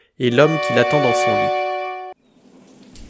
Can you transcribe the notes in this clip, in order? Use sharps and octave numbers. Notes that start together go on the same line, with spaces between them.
F#4 D5